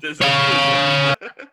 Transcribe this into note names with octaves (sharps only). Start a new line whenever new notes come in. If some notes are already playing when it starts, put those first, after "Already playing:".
C#5 F5